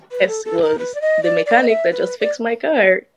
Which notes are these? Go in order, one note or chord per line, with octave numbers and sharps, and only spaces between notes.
B4
A4
A4
A#4
B4
D5
D#5
D5
D5
D#5
E5
B4
D5